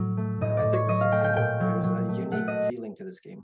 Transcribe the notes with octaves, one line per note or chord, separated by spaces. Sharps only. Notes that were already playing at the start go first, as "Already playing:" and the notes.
Already playing: A2 F#3
A3
A2 D#5
D5
A2
C#5
F#3 D#5
F5
A3 G5
G5
A#2 G5
F#3
F#3
A3
A3 F#5
D#5